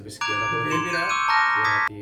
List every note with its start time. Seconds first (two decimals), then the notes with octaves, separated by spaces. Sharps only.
0.21 A#5 D6 F#6 G#6 D7 F7
0.70 C6 C#7 E7
0.90 F#6 G6 C#7 D#7
1.09 C#6 D6 E6 F#6 D#7
1.28 A5 A#5 C#6 F6 F#6 A#6
1.64 D6 D#6 G#6 B6